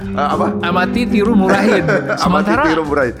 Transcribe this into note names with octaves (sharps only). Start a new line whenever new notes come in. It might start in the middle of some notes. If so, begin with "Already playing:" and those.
Already playing: G3
F3 G#3
G3 B3
G3 B3
B3 D4
C4 D#4